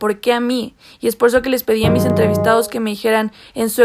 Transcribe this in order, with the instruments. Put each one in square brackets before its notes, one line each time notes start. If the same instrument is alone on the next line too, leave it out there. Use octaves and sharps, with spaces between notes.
[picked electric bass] G2 D#3 F#3 [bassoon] G#3